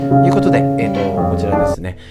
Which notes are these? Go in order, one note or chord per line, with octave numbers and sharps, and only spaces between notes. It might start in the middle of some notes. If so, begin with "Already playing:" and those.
Already playing: C#3
C#3
C#3
G3
F2
D4